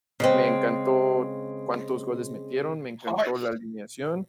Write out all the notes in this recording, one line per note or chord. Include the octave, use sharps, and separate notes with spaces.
C#3 G#3 C4